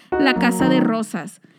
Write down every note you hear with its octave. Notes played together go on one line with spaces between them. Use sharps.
D#4 F#4
F#3 A#3
D#3 F#3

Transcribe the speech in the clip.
la casa de rosas.